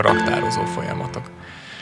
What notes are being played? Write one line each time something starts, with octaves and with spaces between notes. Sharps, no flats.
F2 A3 A5 F#6 G#6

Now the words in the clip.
raktározó folyamatok.